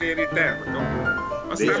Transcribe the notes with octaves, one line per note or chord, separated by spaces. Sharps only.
A6
D5
D#3
A6
F1
D2
E1
F6
C6
D5
E4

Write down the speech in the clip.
én itt el vagyok. Aztán